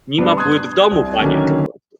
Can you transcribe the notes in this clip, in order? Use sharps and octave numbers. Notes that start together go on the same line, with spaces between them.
G2 B3 D4
C6 D#6 F#6 G#6
C2 C3
D3 D#3 F#3 A#3 C#4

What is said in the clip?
Nie ma płyt w domu, panie, po prostu.